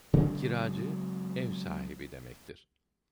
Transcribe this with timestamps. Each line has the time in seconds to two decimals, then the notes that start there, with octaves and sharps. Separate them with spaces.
0.13 C#3 F#3 G#3 C4